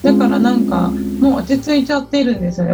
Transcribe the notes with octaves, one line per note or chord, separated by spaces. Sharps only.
G#3 C4 C#4 F4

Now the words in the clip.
だからなんかもう落ち着いちゃってるんですよね。